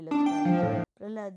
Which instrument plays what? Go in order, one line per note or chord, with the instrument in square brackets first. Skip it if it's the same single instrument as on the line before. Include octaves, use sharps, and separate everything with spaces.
[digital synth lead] D4
G5
F3
A2